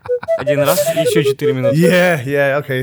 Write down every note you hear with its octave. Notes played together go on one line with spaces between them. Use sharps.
B4
E5
D5
D5
C#5
D5
E5
E5
B4
G#4
A4
G#4
A4
C#5
B4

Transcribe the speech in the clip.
один раз и еще 4 минуты. yeah, yeah, okay.